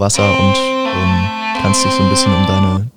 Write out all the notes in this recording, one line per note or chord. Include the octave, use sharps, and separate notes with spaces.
C4
A3
C4
D4